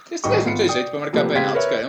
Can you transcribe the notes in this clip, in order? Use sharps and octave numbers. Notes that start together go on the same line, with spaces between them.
A1 D#3 G3 D#5 C#6
G#1 B3 F4 C7 C#7
D5 G5 D#6
C3 F3 A3 A#3 G4 B4
C#3 C4 G4 F5 G#6 B6
A#4 B4 C#5 E5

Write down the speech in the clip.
Este gajo não tem jeito para marcar penaltis, cara.